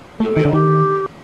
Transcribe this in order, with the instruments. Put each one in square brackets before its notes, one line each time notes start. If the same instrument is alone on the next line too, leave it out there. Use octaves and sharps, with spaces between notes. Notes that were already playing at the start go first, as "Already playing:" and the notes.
[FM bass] A3 [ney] A4
[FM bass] D#3
D3
[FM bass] D#3 [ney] G4